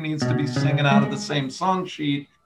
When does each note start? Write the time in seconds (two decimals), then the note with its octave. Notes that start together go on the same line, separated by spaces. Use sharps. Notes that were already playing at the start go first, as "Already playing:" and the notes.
0.22 B2
0.56 C#3
0.91 G#3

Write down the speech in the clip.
needs to be singing out of the same song sheet,